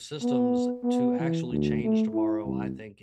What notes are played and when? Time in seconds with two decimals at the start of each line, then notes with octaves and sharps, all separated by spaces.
0.22 B3
0.84 B3
1.19 E3
1.51 D2
1.84 A3
2.13 E4
2.45 C2